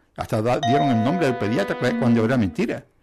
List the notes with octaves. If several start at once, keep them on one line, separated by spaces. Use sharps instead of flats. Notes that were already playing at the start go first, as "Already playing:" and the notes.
B3 F5
A#3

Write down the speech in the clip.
Hasta dieron el nombre del pediatra cuando era mentira.